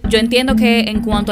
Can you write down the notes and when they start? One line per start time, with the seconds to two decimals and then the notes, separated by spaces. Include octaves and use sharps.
0.04 A#3
0.49 A3
0.95 A#3
1.12 A#3